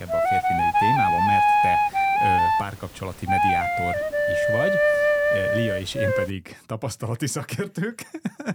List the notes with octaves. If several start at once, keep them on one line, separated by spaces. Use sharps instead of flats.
E5
F#5
F#5
G#5
G#5
A5
G5
G#5
A5
G#5
G5
G#5
A5
G5
G#5
G5
F5
D5
D#5
D5
C#5
C5